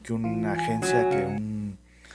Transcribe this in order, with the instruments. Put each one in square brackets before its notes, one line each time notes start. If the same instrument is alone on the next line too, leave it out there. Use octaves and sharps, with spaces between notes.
[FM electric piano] E3 F4
[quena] G#5
[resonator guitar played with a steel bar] F#3
[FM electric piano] C#3 F5 C#7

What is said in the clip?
que, una agencia, que un...